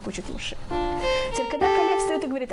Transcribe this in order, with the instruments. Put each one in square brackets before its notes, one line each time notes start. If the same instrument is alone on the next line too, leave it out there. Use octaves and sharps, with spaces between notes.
[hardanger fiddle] D4 [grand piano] F4
[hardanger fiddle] C5
A#4
[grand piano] G4 [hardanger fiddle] A4